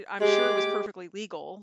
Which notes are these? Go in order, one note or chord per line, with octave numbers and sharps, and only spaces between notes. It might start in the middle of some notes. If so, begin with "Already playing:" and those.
G#3 G4 D6